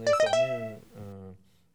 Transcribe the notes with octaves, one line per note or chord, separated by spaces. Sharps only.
D5
E6
D#5
G5
E5